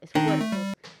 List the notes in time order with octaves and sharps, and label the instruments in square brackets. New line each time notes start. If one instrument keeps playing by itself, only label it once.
[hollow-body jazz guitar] D#3 [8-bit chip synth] D4
[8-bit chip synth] C4
A3
G3